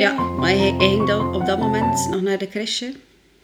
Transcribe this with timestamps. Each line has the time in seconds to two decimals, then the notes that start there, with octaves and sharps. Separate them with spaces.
0.18 F2 C6
0.38 C3 C6
0.59 F2 A#5
0.79 C3 C6
1.00 F2 C#6
1.20 F2 C6
1.40 F2 F#5
1.61 C3 A5
1.81 F#2 A5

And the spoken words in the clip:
ja. maar hij, hij ging dan op dat moment nog naar de crèche.